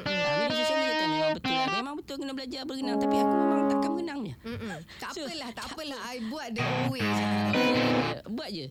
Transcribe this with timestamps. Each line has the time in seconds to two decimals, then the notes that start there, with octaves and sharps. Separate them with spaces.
0.06 D4
0.50 D#4
1.46 C4
1.68 G4
2.82 G#3 C#4
6.59 B2 D#3
7.00 G#2
7.54 B3 C4 D#4 B4
7.75 A#2 D3